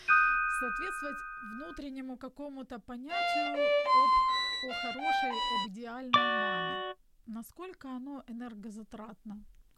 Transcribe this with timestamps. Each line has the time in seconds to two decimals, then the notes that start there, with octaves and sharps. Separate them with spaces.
0.08 D#6 F#6 G6 D#7
3.11 F5
3.57 D5
3.88 C6
4.30 B6
4.70 F5
5.02 G5
5.33 B5
6.14 F#4 D5 D6